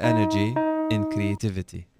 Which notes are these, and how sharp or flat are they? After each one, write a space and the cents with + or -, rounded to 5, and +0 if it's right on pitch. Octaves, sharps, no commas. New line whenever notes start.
D#4 +30
D#4 +20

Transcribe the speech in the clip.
energy in creativity